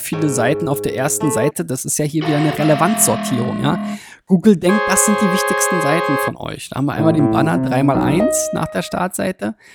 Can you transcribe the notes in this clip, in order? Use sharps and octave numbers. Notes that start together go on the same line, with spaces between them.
G#2 C#5 G5 G#5
A3 E5
F#4 A4 F5 F#5
G#3 E5 F5
G#4 C5 C#5
A2
A2
C3
B1
D#5